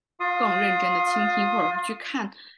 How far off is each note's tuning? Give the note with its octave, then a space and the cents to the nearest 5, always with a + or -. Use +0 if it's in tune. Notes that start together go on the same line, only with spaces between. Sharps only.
F4 +35 F5 +0 D#6 +0